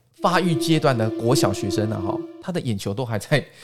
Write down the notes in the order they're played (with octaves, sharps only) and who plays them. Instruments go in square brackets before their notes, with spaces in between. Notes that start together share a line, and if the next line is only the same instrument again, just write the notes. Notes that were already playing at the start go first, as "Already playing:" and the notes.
[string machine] E4 F4 D5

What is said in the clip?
发育阶段的国小学生呢，哈，他的眼球都还在，